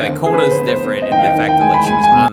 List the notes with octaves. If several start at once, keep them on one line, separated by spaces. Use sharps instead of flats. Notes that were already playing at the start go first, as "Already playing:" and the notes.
Already playing: D3 D#3
C4
G#4
D3 B4
C5
B3
C5
C4
D#5
D#3 G5
F5
D#3
G5
G#3 G#5
B5
G#3 G#5
G#5
B2